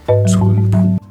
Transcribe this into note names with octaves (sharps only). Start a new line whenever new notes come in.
G#2 B4 D#5
F#3
G#2
G#2
F#3